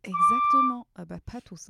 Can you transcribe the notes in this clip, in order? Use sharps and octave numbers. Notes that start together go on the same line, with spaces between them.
D6